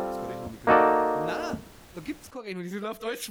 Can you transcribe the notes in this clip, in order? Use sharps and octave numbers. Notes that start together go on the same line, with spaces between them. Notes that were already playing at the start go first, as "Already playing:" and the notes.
Already playing: G3 C4 F4 A4
A#3 D#4 F#4 A4 D5